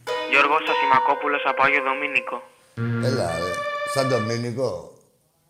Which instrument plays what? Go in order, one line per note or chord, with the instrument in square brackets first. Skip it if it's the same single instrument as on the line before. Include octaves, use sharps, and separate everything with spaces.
[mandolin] D#4 B4
[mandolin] B4 [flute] A#5
[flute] C5
[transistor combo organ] A#2
D5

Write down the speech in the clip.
Γιώργος Ασημακόπουλος από Άγιο Δομήνικο. Έλα, ρε. Σαν το Μήνικο.